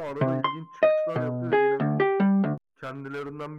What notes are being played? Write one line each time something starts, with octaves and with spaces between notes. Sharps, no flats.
C3
C6
D#5
B2
G#4
D2
G4
G3
D2